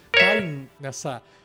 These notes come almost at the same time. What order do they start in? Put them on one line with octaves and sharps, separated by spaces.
A#4 C#5 E5